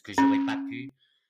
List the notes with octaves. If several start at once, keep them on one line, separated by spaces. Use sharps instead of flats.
C#4